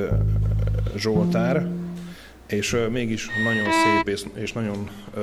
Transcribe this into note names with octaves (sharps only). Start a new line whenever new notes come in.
G#1
F3
A#6
E4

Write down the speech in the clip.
Zsoltár, és mégis nagyon szép és nagyon